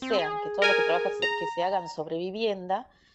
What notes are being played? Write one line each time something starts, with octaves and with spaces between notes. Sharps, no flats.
C4
G#4
A#4 G#5
A#5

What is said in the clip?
sean, que todos los que trabajan que se hagan sobre vivienda,